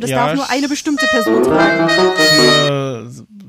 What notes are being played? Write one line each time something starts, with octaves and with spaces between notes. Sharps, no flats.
D#5
A2
B2
C3
D#3
E3 C5
E3
D#5
F#3
D#3 D#5
B2